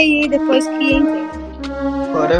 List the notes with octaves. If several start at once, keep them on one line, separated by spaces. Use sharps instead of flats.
D#4
C#4
F4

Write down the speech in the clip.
e depois que entrei. Agora